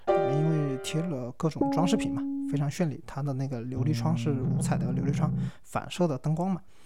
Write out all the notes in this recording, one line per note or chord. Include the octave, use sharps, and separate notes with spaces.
F4 G4 D5 D#5 G5
C#4
A#2
C3 E3 F#3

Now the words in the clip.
里面因为贴了各种装饰品嘛，非常绚丽。它的那个琉璃窗是五彩的琉璃窗，反射的灯光嘛，